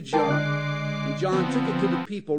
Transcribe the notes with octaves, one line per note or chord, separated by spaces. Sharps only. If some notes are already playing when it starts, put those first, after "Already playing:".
G#3 A#4 G5 A5 D6 C7
D3 D5 F#6
F3 B3 C4